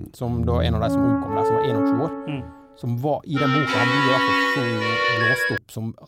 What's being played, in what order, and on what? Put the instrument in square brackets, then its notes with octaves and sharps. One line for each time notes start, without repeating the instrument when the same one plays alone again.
[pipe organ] E2
C#4
A4
C#4
C4 A#4
[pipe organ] C#4 F#4 [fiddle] B4
[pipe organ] F#4 A#4 D5
G#6